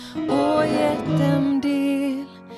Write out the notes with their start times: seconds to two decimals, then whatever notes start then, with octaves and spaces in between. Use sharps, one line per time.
0.15 D#4 E4
0.29 G#4 B4 C5 F5 G#5
0.56 B2 F3 A3 C4 E4
0.69 G#3 A3 B3 C4 E4 G#4
0.89 D3 A3 E4 B4
1.06 D#3 E3 C4 D#4 D5